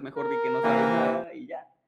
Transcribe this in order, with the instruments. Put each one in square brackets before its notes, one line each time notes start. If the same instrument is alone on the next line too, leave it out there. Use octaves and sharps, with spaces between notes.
[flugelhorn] A#4
[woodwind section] C3 E3 A#3